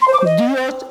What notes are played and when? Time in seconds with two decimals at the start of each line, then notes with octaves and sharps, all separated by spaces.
0.02 C6
0.08 C5
0.13 D6
0.19 C5
0.25 D#5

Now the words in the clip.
Dios